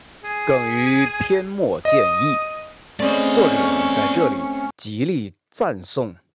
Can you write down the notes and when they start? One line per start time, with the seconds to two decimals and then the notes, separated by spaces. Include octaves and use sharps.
0.24 G#4
1.85 D#5 D#6
3.00 A3 C4 C#4 G#4 D5 D#5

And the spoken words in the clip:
更于篇末见意。作者在这里极力赞颂